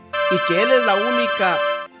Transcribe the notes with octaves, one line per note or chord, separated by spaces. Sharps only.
D5 C6 E6 G6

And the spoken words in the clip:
y que Él es la única